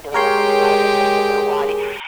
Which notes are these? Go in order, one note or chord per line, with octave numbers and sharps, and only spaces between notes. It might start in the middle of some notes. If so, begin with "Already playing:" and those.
G#3 G4 G#4 A#4 C#5 G5 C6